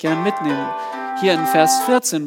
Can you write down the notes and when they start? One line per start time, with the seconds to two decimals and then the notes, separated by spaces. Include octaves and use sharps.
0.05 A3 D4 G4 C5
0.49 A3 D4 G4 B4
0.92 C4 G4
1.36 C4 G4 C5
1.79 B3 E4 A4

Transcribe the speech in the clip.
gern mitnehmen. Hier in Vers 14